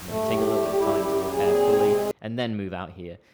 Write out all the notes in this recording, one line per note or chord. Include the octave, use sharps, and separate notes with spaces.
A3
A2 G4
A3
G3
E4
F#2
F#3
A#2 G#4
C4
C3
G#3